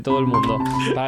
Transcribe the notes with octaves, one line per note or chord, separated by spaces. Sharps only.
C3 B5
C3
C6
C3 B5
C3 A5
C3 B5